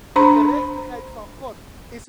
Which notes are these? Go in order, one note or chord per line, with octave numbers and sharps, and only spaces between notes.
D4 C5 A#5 B5